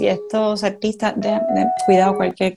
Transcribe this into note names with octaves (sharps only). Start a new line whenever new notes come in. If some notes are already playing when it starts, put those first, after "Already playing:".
Already playing: G#4
E5
F#5
F#5
G#4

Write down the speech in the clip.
y a estos artistas de, cuidado, cualquier